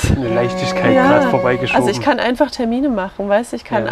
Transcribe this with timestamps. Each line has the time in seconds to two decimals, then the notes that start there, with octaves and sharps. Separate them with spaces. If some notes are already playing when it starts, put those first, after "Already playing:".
0.25 F#3 C#5